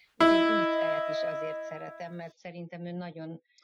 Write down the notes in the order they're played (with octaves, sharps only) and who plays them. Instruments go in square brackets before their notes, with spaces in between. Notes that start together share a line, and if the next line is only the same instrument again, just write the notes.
[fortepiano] E4 [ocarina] D#5